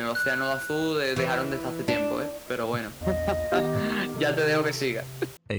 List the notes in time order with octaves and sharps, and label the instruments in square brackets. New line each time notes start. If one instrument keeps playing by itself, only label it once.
[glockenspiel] F#6
[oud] E3
D4
[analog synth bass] F#1
[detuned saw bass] A#1 [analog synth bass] E2 [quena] D#5
[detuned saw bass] D#3 [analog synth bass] B3 [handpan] G4
[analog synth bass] C3 [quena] A4